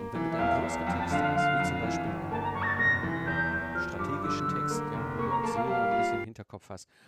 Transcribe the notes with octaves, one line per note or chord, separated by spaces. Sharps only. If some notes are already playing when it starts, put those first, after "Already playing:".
Already playing: A#3
E3
E5
E2 F5
E2
F2 G5
A5
D3 F5
F5
D3 F5
F2
E3
G1
A#3 A5
A#5
G1 C#6
A#6
A6
F1 A#6
E3
E2 G6
E2
F3 F6
G2 D6
D6
D3 E6
D3
A#3
F1
A#3 C#6
A#5
A#3 A5
F5
G3 F5
F4